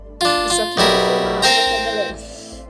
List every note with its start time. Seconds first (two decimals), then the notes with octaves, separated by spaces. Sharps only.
0.21 D4 F4
0.50 F4
0.77 B1 G3 E4 A#4
1.42 C4 A#4 C5 G5 A#5